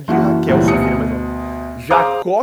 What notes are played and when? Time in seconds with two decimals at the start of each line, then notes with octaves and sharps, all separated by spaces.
0.08 F#1 E3 F#4
0.48 D2 A#2 E3 F#3 G3 C4
0.68 D2 B2 D#6 C#7
1.90 G#4 C5 F5 A#5 D6 D#6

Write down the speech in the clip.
de Raquel, sua filha mais nova. Jacó